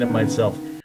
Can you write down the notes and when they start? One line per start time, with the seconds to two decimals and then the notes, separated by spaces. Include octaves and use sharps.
0.03 B3
0.09 D#3
0.15 C#3
0.21 D#3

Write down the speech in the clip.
to myself,